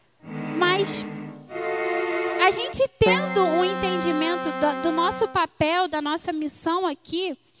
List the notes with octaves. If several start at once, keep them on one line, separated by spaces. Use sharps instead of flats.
D3 D#3 G#3 B3 D4
F4 F#4 A4 D#5 F5
F#3 C4 C7